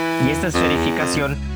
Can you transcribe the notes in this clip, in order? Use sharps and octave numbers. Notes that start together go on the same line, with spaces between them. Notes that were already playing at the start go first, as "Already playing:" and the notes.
Already playing: E3
F2
E2
F2